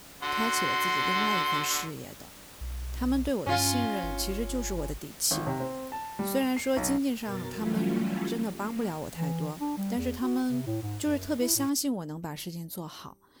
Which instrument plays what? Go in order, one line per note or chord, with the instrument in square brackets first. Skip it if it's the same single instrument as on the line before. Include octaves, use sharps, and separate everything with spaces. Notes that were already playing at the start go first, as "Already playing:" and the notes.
[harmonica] D3 F#4 C6
[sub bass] B1
[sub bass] G2 [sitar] C#4 F4
[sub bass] G1
[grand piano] G#1
C3
C4
A5
G3
F7
C7
B1
[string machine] F#2 B2 A#4 A6
E3 F#3 G3 A3 C#4 F4
A#3
[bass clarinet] E3
D4
G3
E2
F#4
C3
A2
G#2
F#2
E4
A2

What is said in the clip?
开启了自己另外一份事业的。他们对我的信任其实就是我的底气。虽然说经济上他们真的帮不了我太多，但是他们。就是特别相信我能把事情做好，